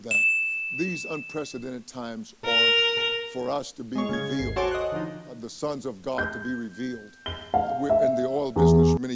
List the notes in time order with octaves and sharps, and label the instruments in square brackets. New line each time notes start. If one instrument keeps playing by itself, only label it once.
[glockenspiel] E7
[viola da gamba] A#4
[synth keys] G#3 C#5
C#3 G#6
G#1 D#2 C7
F#4 A4 C5 C#5 G#5 D6
D#5 F#6
D3 F3 D#4
[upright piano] G6
G7
F5
E5
E2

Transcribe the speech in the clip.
that. These unprecedented times are for us to be revealed uh, the sons of God to be revealed. Uh, in the oil business many